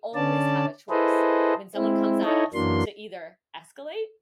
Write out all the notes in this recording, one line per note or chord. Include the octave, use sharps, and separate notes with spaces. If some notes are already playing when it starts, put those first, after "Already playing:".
D3 C#4 D5 A5
E4 G#4 A4 B4 C5 D#5
G#3 C4 E4
D#4 E4 A4 C#5 D#5
F#2 E3 F#3 A#3 D4 C6